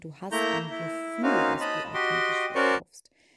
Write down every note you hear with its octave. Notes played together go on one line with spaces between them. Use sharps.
A3 A#3 E4 A#5 G6
E4
A#3 C4 C#4 D#4 F#4 F5
D#5 A5 B5
F#4 G4 D#5 C6 D6
C#4 F#4 A#4 C5 D5 C#6